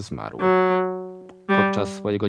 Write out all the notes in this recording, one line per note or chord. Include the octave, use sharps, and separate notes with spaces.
F#3
G3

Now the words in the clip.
zmarł. Podczas swojego